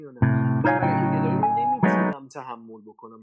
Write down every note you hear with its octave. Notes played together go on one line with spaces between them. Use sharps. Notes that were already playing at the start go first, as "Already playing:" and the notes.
A2 C3
D#4 F4 C#5 F5 G#5
A2 C#3 F#3 D#4 G5
G#5
F#3 G#3 A3 B3 D#4 C#5